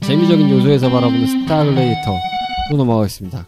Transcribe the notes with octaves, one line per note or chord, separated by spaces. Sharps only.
G3
C4
D#3
F#5